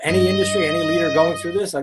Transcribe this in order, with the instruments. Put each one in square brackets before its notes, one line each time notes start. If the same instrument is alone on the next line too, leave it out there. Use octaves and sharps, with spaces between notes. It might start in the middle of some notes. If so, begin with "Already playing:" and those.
[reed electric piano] G2 [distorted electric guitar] D#5